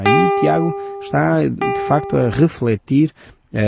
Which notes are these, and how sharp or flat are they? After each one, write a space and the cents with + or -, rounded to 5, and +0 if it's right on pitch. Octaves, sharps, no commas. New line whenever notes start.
G4 +25
G4 +20